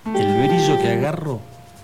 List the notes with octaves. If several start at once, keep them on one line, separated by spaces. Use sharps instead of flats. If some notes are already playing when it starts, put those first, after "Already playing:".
A3
G3 G4
F3
G3